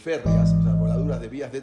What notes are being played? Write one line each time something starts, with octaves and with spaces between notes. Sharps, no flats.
G#1 G#2 E3 D5 D#5